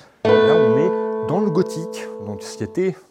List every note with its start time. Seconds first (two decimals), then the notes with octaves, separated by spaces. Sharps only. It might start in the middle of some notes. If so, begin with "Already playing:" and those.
0.25 A3 B4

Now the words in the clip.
Là, on est dans le gothique, donc ce qui était